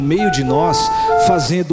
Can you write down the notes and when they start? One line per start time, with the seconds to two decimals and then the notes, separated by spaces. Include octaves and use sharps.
0.19 F#5
0.49 A4
1.10 F5